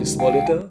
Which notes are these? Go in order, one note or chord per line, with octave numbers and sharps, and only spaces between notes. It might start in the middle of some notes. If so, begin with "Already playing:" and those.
Already playing: C#2 C3 D#3 F#3
F5 G5
G#5